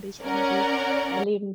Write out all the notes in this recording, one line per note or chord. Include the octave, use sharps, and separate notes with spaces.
C#4 A#4 D5 F#5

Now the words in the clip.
die ich irgendwie erleben